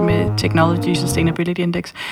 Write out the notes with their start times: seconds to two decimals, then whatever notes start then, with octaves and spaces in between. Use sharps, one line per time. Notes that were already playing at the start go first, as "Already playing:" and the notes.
Already playing: G#3
0.10 G#2
0.27 G#2
0.44 G#2
0.61 A#3 D4
0.78 D4
0.95 C3
1.12 F2